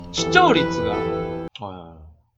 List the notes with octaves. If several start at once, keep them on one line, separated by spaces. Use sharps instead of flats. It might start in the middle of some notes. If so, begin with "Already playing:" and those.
Already playing: F2
E3 B3 E4 G4 A4
F2 B4
E3 B3 E4 G4 A4